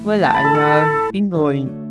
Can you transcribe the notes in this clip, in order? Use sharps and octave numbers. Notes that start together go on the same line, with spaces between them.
A5
B5
A4
A4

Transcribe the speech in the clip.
với lại uh, cái người